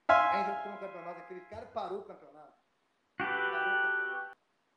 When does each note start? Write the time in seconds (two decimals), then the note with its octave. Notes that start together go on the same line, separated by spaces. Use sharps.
0.09 E5 F5 G#5 C6
3.20 F#4 G4 A4 B4